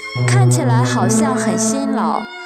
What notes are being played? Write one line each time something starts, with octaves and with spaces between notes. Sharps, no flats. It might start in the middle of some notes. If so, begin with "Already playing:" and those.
B2
A3